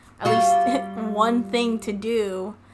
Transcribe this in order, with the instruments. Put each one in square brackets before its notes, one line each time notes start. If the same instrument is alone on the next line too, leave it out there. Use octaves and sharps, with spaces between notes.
[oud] G3 F4 F#4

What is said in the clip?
at least one thing to do,